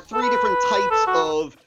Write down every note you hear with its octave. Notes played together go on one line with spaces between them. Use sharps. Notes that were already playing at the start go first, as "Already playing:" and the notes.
A4
B4
A4
F#4